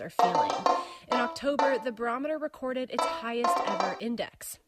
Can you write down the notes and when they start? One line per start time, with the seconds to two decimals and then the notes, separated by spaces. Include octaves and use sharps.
0.19 A#3
0.35 D4
0.50 G4
0.66 F4
1.12 E4
1.59 D4
2.99 E4
3.44 F4
3.56 G4
3.67 E4
3.80 G4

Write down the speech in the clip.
are feeling. In October, the barometer recorded its highest ever index.